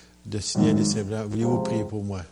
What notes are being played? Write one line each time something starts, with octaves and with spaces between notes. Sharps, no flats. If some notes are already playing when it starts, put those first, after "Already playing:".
G#1 F#2 D#3
C#2 C3 F3 G#3 C4